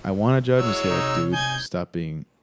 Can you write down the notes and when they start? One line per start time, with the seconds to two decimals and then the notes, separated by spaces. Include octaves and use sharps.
0.58 F#3 G#3 E4 C#5 E6
0.89 C3 D#4
1.33 D#4 G#5 G6 G#6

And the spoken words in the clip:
I want to judge and say, like, dude, stop being